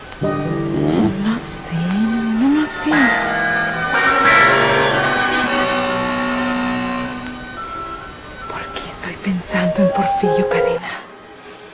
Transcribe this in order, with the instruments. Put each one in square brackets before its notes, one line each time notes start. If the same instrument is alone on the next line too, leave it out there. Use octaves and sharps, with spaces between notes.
[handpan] D3 G3 G4 D#5
E3
[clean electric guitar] E3 G#3 A#3
C4 F#4 A#4
C#2 A#2 A3 E4 A4 A#4
[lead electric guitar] B3 C#5
[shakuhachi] D#5
C#5
G5
[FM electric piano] G#4 [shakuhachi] C5
[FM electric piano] A#4 B4 F5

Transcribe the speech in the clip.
¿Mm? No sé, no, no sé. ¿Por qué estoy pensando en Porfirio Cadena?